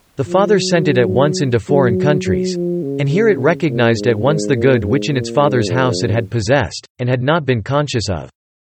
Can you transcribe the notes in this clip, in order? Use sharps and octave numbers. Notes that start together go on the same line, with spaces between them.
F3
F#3
F#3
F#3
F3
C#3
A#2
G#2
G#2
A#2
G#2
A#2
G#2
F2
F#2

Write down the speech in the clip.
the father sent it at once into foreign countries. And here it recognized at once the good which in its father's house it had possessed, and had not been conscious of.